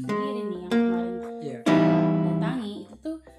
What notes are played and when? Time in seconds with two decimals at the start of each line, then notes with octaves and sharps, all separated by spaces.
0.09 G#3
0.71 A#3
1.66 E3 G3 B3 D#4 E4